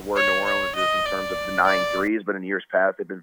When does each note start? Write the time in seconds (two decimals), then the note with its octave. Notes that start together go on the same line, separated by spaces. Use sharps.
0.16 C#5
0.45 C#5
0.76 D#5
1.05 D5
1.65 D5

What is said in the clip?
where New Orleans is in terms of denying threes, but in years past they've been